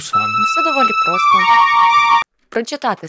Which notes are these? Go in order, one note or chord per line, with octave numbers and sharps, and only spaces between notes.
E6
E6
E6
E6
D6
C#6
A#5
C#6
D6